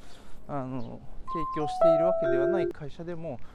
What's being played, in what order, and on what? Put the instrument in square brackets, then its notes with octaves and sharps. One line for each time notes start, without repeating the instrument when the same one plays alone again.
[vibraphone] C6
F#5
[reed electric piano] E5
[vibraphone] F4 G4